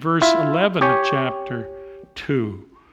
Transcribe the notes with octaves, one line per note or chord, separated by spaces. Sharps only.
E4 F4 E5
G4 C#5 G#5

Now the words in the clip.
verse 11 of chapter 2